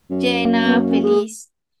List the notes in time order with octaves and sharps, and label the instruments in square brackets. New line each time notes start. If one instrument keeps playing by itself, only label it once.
[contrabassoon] F#2
[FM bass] A#3
[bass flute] B3
C#4
G#4